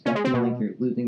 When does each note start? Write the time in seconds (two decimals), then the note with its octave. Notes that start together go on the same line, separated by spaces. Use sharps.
0.06 C#4
0.15 G#3
0.25 C4
0.34 B2